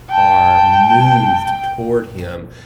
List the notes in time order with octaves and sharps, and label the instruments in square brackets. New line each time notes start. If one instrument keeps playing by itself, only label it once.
[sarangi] G5 [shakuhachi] A5